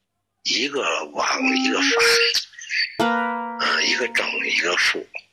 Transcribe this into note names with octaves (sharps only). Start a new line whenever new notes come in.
C4
C#4
A#4
A#3 A#4 B4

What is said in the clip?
一个往一个反，呃一个正一个负